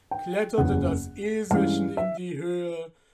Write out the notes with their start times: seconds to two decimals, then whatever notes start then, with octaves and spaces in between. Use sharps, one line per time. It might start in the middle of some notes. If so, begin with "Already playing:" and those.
0.11 G5
0.58 F#1 E2 C#3 F#5
1.50 G2 E3 G#3 C#4 F5
1.97 E5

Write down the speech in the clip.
kletterte das Eselchen in die Höhe,